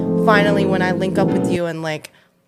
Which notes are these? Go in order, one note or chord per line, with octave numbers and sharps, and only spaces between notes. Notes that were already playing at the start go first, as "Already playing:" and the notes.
Already playing: G#2 F3 A3 C4 C5
G2 E3 G#3 C4 A#4 C5
C2 A#2 F#3 A3 C#4 A4 B4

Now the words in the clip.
finally when I link up with you and like